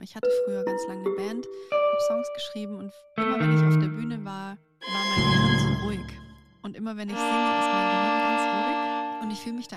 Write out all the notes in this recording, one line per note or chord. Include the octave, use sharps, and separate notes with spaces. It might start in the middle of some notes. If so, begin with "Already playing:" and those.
B4
E4
G4
D5
A3
D#3
C6 G#6
C#2 A2 F#3
A#3 D4